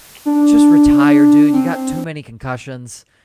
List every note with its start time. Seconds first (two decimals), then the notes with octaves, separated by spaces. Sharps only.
0.25 D4
1.53 C4